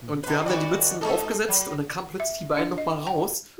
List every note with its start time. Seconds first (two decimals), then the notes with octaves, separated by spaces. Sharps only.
0.23 B2 B4
0.46 D#3 F#4 D5
1.01 G#3 D#4 A4
1.48 F#3
2.20 E5
2.57 D4
2.78 D#5
3.07 G5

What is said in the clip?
ja. Und wir haben dann die Mützen aufgesetzt und dann kamen plötzlich die beiden nochmal raus,